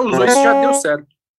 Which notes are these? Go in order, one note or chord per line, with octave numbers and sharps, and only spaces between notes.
C3
B2
B3
C#4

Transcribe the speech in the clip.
usou isso já deu certo.